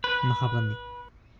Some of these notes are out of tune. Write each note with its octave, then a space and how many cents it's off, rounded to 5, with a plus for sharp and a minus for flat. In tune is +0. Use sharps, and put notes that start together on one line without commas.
B4 -20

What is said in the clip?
ما خاب ظني.